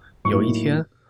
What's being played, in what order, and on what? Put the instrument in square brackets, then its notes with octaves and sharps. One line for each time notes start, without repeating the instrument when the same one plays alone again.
[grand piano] A2 F#3 A#3 D#4 C#6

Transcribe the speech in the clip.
有一天，